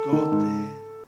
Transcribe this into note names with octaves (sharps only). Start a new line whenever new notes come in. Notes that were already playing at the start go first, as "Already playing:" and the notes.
Already playing: A4
D#3
G#2